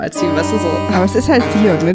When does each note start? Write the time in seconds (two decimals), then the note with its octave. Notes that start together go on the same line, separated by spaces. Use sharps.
0.16 F#2 G3 D4 D#4 G4 D5 D#5 B5
1.40 G2 D3 D#3 G#4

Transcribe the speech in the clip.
als die, weißt du, so. Aber es ist halt Theon, ne?